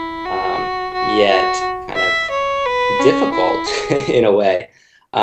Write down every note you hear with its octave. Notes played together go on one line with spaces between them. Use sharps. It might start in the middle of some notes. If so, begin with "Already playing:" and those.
Already playing: E4
F#4
F#4
F#4
E5
C#5
B4
C#4
E4
G#4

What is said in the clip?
um, yet kind of difficult, in a way,